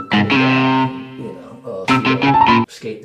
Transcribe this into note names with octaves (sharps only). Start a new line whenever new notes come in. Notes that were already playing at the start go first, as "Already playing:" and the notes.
Already playing: E6
G#2
C#3
C3
C3 E6
C3
C#3
G#5
A5
A#5
A#2 B5